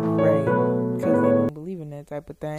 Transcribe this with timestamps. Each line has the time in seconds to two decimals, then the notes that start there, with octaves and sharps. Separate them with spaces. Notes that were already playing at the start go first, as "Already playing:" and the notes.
Already playing: A2 E3 A3
0.18 C#5
0.46 B2 F#3 A3 B4
1.03 A2 G#3 B3 C#5
1.14 B4
1.24 C#5